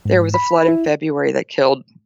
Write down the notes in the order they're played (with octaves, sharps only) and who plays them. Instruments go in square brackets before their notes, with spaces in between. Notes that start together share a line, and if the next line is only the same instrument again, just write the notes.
[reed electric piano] G#2
B5
E4